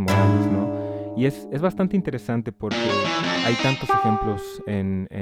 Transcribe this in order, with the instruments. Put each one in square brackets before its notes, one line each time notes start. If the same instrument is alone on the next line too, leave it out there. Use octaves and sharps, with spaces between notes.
[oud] G#2 D4 E4
[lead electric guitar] A#2
C#5
E3
F2
C4
D#4
[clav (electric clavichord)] G4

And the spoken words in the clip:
morales, ¿no? Y es, bastante interesante porque hay tantos ejemplos en,